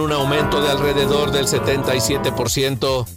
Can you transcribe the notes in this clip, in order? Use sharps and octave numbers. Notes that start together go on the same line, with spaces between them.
D#4
E4
F4
D3 G3 C4 D#4 F#4
F#4
F3 G#3 B3
F4
A2 F#3 A#3 D4
E4
A2 E3 G3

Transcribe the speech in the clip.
un aumento de alrededor del 77%.